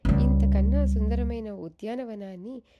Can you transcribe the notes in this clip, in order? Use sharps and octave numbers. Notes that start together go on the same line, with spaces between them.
C#2 G3